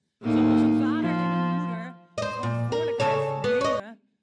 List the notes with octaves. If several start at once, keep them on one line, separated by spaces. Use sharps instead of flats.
A2 A#3 D#4
F3
C5 D#5
A#2
A#4
C#3 A4 C#5
B3
C#5 D#5